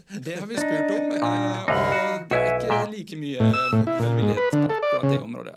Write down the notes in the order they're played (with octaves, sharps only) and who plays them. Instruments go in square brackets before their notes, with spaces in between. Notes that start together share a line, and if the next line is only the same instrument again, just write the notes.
[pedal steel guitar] D4 D#4
[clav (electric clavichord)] A#2
[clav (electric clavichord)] C2 F#2 D3 [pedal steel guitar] D#4 F5 B5
[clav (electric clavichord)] F#4
[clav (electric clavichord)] B1 E4 [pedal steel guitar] F#4 E5 G#5
[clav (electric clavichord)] A#2 E5 G5 [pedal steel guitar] G#3
[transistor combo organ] A2
E6
A2
E4
A#2
G#2
B4
D3
A4
D5
C#3